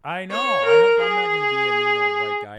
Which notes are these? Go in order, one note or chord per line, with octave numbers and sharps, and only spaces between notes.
C#5
A#4
G#4